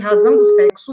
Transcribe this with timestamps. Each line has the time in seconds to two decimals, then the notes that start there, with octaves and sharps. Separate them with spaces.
0.11 G#4
0.24 A4
0.38 G#4